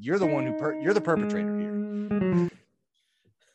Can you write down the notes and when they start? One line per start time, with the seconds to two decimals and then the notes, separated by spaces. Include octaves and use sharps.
0.23 D#4
1.17 G#3
2.11 G#3
2.21 F#3
2.32 F3